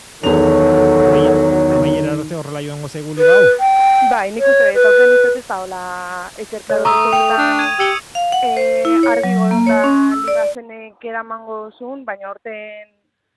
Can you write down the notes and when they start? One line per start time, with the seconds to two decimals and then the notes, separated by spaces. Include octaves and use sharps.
0.24 E2 D#3 F#3 A4 F7
3.18 B4
3.60 G5
4.39 C#5
4.75 B4
6.70 A3 C#5
6.85 A#5 C#6 D#6 E6
7.13 G5 F7
7.37 D4
7.59 G#6 D#7
7.79 G4 E6 C#7 G7
8.15 F5
8.32 F#5
8.57 C5
8.85 E4
9.03 C#5
9.23 F#3
9.51 A#3
9.66 C#5
9.84 C#4
10.11 E6
10.28 D5